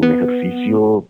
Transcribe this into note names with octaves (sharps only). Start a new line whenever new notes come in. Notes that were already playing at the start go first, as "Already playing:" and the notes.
B3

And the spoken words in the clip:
un ejercicio